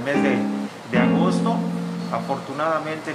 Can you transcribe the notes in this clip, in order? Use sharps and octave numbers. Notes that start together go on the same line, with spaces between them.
G#3 C#4 D#4 G4
F3 A3 A#3 C4 C#4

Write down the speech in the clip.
mes de, de agosto, afortunadamente